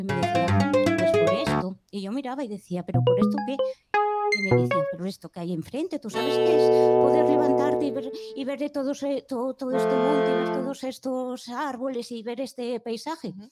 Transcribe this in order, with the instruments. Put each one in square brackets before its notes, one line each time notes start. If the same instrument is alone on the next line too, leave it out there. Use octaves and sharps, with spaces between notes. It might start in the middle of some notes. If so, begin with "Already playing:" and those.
[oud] C#3
F4
C4
G2
C#4
C5
E4
E4
G#4
C#5
D2
[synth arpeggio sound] B2
B4
G#3
G#5
C5
G#4
C7
B2
C#5
[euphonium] B2 [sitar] A3 A4
[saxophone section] F3 A3